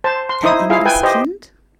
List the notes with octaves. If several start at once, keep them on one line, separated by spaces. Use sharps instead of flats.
C5 A5
C6
D#4 E4 C5 D#6
E4 F4 G#4 F5
B4 G5 G#5
G4 C5 D#5